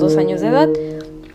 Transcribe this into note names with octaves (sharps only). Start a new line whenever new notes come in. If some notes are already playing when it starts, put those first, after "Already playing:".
Already playing: D#3
D#3